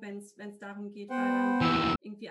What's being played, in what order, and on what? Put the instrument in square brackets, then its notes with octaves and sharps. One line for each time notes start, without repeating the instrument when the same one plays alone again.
[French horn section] B3 [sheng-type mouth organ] C5 F#5 G5
[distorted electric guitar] D#2 E3 [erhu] E6